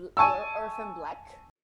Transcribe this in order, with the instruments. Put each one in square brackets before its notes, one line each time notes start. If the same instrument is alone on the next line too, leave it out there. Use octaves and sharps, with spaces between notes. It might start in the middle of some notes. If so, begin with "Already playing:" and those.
[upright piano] G#5 A5 C#6 E6